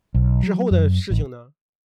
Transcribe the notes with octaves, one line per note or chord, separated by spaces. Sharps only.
B1
F#3
F#2
A1